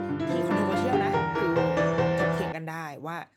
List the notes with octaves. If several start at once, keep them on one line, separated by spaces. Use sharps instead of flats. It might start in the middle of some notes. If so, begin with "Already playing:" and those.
Already playing: G2 F4
D3
E4
F3
G2 D4
G2 F4
D3 G4
E2 A#4
E3 A#4
E2 C5
E3 D5
E2 C5
E3 D5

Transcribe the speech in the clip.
ที่ controversial นะ คือ ถกเถียงกันได้ว่า